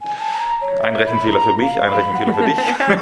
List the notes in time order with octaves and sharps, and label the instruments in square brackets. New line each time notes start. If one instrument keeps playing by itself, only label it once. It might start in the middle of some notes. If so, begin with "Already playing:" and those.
[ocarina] G#5
A5
A#5
C#5
E5
B5
A#5
F5
B5
F#5
A5
G#5